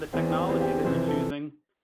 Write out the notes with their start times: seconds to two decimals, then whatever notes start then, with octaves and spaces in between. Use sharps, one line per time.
0.13 E2 E3 C4
0.31 C4
0.49 E2 E3 C4
0.61 G4
0.85 F2 C3 E3 C5
0.96 C5
1.08 A4